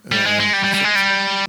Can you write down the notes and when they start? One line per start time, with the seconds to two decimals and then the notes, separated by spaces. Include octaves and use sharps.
0.12 G3
0.26 G#3
0.40 G#3
0.53 G3
0.64 G3
0.74 G3
0.84 G#3
0.95 G3